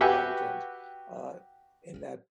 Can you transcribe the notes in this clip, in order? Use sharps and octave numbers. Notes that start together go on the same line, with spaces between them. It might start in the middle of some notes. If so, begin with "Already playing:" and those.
F#4 G4 B4 E5 F#5 G#5